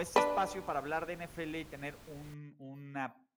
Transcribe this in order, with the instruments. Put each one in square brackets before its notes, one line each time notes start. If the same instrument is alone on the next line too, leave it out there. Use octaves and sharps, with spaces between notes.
[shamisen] D4 B4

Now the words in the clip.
este espacio para hablar de NFL y tener una